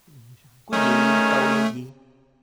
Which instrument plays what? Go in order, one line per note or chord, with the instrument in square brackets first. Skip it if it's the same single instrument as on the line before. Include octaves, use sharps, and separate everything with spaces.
[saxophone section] D#3 G#3 C#4 [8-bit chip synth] A3